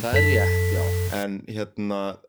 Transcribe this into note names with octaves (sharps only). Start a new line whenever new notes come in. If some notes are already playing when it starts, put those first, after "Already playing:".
F#2 A4 B6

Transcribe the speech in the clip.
Það er rétt, já. En hérna